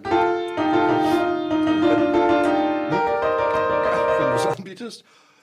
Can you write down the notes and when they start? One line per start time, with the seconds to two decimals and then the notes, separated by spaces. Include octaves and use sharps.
0.05 G4
0.11 F4 A4
0.57 D#4 G4
0.73 F4 A4
0.89 D#4 G4
1.04 D#4
1.11 F4
1.20 D#4
1.51 D#4
1.67 D#4
1.82 D4 F4
1.98 D4 F4
2.14 F4 A4
2.29 D4 F4
2.45 D#4 G4
2.91 G4 A#4
3.07 A#4 D5
3.22 C5 D#5
3.38 A#4 D5
3.54 C5 D#5
3.70 A#4 D5
3.85 C5 D#5
3.96 A#4 D5
4.08 C5 D#5
4.19 A#4 D5
4.32 G4 A#4